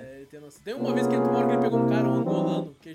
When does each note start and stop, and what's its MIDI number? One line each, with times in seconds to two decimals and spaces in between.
0.78 1.68 48
0.78 1.68 58
0.78 1.68 59
0.78 1.68 61
0.78 1.68 65
0.78 1.68 68
1.70 2.25 48
1.70 2.25 58
1.70 2.25 64
2.25 2.61 52
2.25 2.61 54
2.25 2.61 55
2.25 2.61 60
2.25 2.61 62
2.25 2.61 63